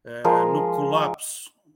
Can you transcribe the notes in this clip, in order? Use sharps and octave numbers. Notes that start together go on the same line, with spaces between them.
F3 G#3 G#4 A#4